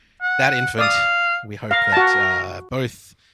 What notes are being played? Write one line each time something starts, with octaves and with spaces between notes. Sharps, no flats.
F#5
D5 F5 D#6
A#4 F5
F#4 A5